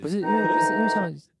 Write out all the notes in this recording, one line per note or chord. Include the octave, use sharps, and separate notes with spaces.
D2 D#3 E3 D#4 G5 A#5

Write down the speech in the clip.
不是因为不是因为像